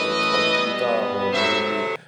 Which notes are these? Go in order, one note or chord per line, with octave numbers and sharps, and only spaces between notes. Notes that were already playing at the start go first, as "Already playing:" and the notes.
Already playing: F#2 E3 A3 B4 D#5
B2 G3 B3
C3 F#3 A3 C5 E5